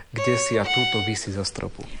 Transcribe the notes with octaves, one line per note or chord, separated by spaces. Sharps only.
C#5
F#5